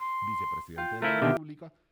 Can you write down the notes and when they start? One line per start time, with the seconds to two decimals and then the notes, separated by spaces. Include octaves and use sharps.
0.01 C6
0.78 F4 G5
1.02 A3 E4 A#4 E5 F5
1.21 B2 D3 D#3 B3 G4